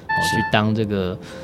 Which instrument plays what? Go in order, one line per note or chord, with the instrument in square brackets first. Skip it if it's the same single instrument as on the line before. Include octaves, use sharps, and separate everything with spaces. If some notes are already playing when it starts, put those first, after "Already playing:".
[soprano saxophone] A5